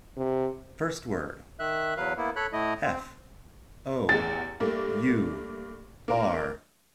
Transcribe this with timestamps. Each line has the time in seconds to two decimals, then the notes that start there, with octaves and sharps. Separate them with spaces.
0.17 C3
1.59 D#3 E5 F#6
1.97 E2 F#3 B4 F5
2.17 A#3 B3 E4
2.36 A4 C#5 B5 F#6
2.53 A2 A3 E4 D#5
2.85 C4
4.09 A1 E2 A6
4.60 G2 A3 A#3
6.08 A#3 A#4